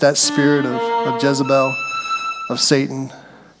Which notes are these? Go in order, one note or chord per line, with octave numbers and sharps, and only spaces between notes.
D4
A#3
E6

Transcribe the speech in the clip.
that spirit of, of Jezebel, of Satan,